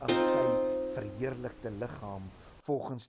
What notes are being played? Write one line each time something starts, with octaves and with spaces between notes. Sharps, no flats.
C4 D#4 F4 C5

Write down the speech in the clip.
aan sy verheerlikte liggaam volgens